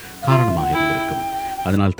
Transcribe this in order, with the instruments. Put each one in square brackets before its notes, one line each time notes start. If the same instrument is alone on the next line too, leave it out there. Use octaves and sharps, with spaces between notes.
[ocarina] F5
[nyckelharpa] F4 [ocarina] E5
[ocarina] F5
E5
G5
F#5
[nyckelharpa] E4 [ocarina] G5
[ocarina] G5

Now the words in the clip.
காரணமாக இருந்திருக்கும். அதனால்